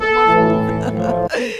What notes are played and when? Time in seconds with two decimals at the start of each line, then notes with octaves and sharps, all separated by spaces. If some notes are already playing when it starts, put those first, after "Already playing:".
Already playing: A4
0.26 A2 E3
0.90 A2 F3